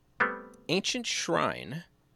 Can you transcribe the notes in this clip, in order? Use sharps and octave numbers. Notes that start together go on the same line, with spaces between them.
G3 A3 B3 C4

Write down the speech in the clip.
ancient shrine